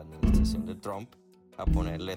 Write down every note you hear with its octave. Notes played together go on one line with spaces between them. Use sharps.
A#3
A3
D#3